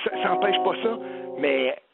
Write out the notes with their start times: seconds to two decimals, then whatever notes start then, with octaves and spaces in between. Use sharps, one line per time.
0.12 C3 F#3 C4 D#4 F#4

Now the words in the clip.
ça n'empêche pas ça. Mais